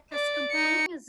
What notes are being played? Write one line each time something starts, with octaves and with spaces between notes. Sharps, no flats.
D5
D#4 C#7